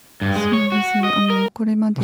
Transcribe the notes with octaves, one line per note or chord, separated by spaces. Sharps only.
G2
G#3
C#5
F#4
D#5
A#4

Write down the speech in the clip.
そうです。あの、これまで。